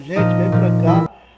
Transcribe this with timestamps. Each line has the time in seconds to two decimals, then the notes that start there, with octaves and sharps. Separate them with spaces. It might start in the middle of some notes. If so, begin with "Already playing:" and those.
0.16 A#2 F3 D#4 D#5
0.52 A#2 F3
0.87 E3 E4 E5